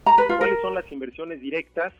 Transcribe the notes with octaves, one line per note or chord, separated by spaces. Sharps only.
A#5
B4
F4
A#4